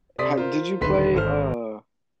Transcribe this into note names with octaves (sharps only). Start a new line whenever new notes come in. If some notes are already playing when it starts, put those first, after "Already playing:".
C3 A4 D5 C6 D#6 B6
F4 A#4 C5
D#1 D3 D#4 B4 C6 B6
G#1 A4 C5 F6